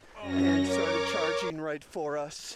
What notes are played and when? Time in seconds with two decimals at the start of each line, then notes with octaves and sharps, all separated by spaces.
0.20 F#2 C#4 A#6
0.59 A#4 C#5 D6